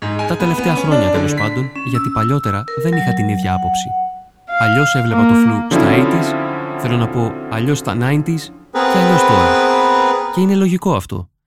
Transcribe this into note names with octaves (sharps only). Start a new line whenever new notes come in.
G#2
G#5
B3
B3
C#4
D4
D3
B6
C#4
E6
A#4
F#3
F#5
F5
A#3
D3 F3 F#3 C4 C#4 E4
B3 C4 G#4 A#4 B4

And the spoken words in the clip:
Τα τελευταία χρόνια τέλος πάντων, γιατί παλιότερα δεν είχα την ίδια άποψη. Αλλιώς έβλεπα το φλου στα 80s, θέλω να πω αλλιώς στα 90s και αλλιώς τώρα. Και είναι λογικό αυτό,